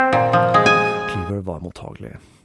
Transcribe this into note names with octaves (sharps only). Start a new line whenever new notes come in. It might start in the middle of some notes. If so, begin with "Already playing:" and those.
Already playing: C4
A#2
F3
G#3
G#5